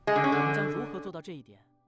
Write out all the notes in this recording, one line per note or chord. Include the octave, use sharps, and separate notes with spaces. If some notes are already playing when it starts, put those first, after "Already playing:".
G#3
D3
C#4
D3